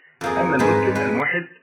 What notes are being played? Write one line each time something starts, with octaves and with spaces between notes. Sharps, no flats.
F2 F3 A#3 G#4
G#2 F3 G#3 B4
F3 G#3 B4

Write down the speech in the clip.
أما المسلم الموحد